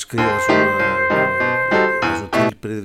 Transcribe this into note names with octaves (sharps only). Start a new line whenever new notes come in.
D#2 C5
D#3 A3 D#4 G4
C2
C3 D#3 G3 D#4
B2
G3 D#4 F#4 A4
E2
B2 A3 E4 G4